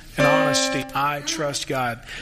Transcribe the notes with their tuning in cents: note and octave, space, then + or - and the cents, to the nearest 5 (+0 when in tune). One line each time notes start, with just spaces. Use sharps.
C4 +25 D5 +0